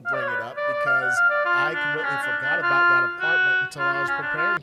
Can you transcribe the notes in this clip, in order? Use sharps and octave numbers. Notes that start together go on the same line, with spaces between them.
F5
D5
C#5
B4
D5
D5
F5
F#5
F5
D5
F4
D4
D4
C#4
D4
D4
F4
F#4
F4
F4
C#4
D4
F4